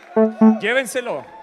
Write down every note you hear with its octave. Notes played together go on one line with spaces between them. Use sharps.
A3
A3